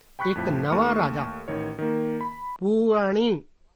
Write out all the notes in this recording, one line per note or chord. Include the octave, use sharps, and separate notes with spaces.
G5 B5 C#6 F#6 B6
F2 A2 F3
D#2 A3 C#6 F6
A1 D#3 C#5
D#3 A#3
B5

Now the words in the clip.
ਇੱਕ ਨਵਾਂ ਰਾਜਾ, ਪੁਰਾਣੀ